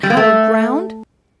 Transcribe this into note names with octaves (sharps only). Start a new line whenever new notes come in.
G3
A#3
A3